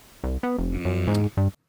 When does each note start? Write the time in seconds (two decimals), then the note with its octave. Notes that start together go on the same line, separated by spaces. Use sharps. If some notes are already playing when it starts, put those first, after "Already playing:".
0.24 C2
0.43 B3
0.58 F1
0.85 F#2
1.07 G#2
1.37 G2